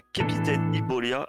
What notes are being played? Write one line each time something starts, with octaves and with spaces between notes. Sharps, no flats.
A2 E3 B3 D4 A4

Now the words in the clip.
capitaine Ibolia,